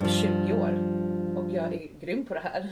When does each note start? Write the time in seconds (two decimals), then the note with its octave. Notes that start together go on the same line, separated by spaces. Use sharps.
0.01 G2 F3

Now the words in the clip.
på i 20 år och jag är grym på det här.